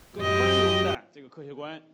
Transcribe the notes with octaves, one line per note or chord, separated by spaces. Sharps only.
F#2 G4 D#5